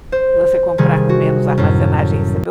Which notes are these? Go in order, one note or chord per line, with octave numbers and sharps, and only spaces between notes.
C5
C3 D#3 G3 G#4
F#4
F#2 A2